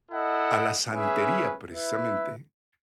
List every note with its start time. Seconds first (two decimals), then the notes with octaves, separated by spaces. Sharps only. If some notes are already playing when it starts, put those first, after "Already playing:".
0.11 E4 A4 D#5 F#5
0.91 C#4 G#4 B4 E5
1.71 E4 B4 E5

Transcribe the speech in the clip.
a la santería precisamente.